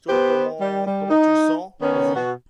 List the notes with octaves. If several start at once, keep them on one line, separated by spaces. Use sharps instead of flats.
B3 G4 B4 C5
G3
G3
D#4
D#3 B3 C#4
B2 F#4